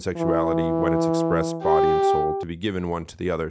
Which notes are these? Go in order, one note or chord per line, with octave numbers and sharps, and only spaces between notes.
E3
G4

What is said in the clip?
sexuality when it's expressed body and soul to be given one to the other.